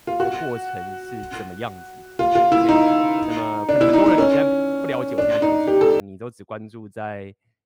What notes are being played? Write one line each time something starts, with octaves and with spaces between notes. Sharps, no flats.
F4
F#4
F4
F4
E4
D#4
D4
E4
D#4
D#4
C#4
D4
D#4
G4
A4